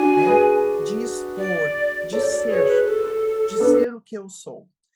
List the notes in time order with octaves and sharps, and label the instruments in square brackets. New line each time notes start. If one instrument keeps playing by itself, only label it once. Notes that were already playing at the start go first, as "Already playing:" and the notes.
Already playing: [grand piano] D4 F#4 [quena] G#5
[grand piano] G#4 B4
[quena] D5
[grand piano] A4 C#5 [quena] D5
[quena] D5
[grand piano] G#4 B4 [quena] C#5
[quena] B4
A4
[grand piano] B3 D4